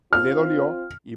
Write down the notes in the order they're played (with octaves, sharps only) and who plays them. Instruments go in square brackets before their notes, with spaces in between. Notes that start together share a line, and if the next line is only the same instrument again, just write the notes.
[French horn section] C4 F4 [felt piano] F6